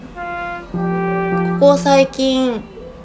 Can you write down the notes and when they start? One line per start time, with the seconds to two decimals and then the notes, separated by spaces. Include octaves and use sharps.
0.17 F4
0.74 F3 G4
1.32 F3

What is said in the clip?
ここ最近